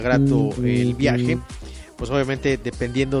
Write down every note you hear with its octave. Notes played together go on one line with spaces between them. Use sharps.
C#3
B2
B2